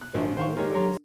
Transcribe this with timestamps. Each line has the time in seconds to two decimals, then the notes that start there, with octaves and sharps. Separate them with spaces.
0.01 F#6
0.14 A1 F3 F#3 D4
0.37 D#3 D#4 C5 F5 C#6
0.57 D#3 G#3 G4 A#4 C#5
0.74 F#3 C#5 A#5 C6